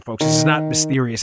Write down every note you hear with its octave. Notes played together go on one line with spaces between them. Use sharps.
D#3